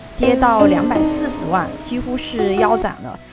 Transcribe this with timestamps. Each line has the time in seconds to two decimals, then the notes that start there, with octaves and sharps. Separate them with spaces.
0.23 C4
0.59 D4
0.77 D4
0.95 D#4
2.39 F#4
2.57 F#4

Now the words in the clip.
跌到两百四十万，几乎是腰斩了。